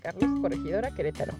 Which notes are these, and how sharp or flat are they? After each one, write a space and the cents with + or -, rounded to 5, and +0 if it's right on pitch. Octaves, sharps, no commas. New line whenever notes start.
C#4 +20